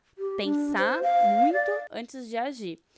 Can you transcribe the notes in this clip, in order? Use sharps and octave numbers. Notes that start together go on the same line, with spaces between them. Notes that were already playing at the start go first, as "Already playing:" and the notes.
G4
D4
C5
F5
D5